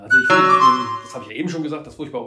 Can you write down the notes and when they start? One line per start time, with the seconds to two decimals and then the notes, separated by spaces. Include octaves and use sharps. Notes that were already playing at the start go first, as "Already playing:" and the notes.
0.11 F#6
0.30 F#3 E6
0.49 D6
0.60 C6